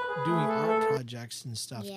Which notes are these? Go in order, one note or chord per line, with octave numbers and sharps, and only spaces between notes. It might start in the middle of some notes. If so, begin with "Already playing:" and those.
Already playing: B4
G#4
A3
A4
A4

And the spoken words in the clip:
doing art projects and stuff Yeah.